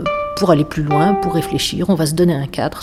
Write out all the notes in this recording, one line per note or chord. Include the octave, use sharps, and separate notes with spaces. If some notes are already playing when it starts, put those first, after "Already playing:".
D5
G4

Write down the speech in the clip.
pour aller plus loin, pour réfléchir, on va se donner un cadre.